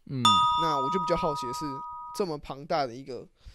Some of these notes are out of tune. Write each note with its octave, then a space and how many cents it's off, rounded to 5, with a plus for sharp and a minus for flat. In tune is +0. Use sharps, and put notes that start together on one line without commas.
B5 -40 D#6 +5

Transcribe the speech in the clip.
嗯，那我就比较好奇的是，这么庞大的一个，